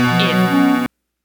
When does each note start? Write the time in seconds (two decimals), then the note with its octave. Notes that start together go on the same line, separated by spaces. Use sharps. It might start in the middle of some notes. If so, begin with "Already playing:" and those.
Already playing: B2
0.10 F3
0.31 F#3
0.50 C#4